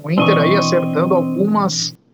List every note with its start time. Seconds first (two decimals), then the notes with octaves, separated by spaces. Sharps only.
0.18 B2 E3 C4 D4 D#5 C#6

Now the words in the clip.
O Inter aí acertando algumas,